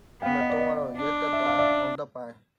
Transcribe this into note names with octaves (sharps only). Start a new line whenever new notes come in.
B3 F5 G5
D#5
D5
D#5
D4
E5
F5
D5 E5